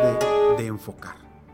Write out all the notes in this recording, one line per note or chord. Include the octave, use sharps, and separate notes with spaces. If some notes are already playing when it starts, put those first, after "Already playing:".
Already playing: B2 G#3
D4 G#4